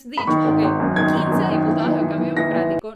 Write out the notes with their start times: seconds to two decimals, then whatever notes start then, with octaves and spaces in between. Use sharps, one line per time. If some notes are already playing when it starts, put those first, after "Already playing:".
0.17 B5
0.27 D#3 C#6
0.45 G#1
0.62 G#1
0.80 F#2
0.96 D#3 G#6
1.15 D#3
1.32 F#2
1.49 D#3
1.67 E3
1.84 E3
2.01 E3
2.18 E3
2.37 E3 A#6
2.53 E3